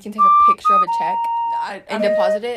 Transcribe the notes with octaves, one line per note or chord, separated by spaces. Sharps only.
D6
D#6
A#5
D#5